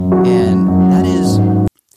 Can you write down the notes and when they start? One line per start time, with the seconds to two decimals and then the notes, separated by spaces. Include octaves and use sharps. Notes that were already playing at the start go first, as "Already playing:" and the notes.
Already playing: F#2
0.12 E3 F#4
0.39 F#2
0.68 F#2
0.97 F#2
1.25 G#2